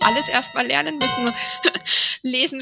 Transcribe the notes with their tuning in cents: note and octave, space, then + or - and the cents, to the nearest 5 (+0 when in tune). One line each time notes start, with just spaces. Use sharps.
E5 +0 A#5 +0
C5 +0 F#5 +0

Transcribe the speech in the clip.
alles erstmal lernen müssen, lesen,